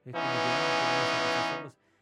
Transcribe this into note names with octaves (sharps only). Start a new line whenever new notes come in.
E3 B3 C#4 D#4